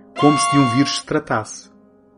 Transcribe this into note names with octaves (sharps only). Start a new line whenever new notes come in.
F5 C#6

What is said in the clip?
como se de um vírus se tratasse.